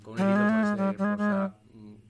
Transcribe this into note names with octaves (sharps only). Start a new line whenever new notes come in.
F#3
G3
G#3
A3
G#3
G3
G3
G#3
G#3
G3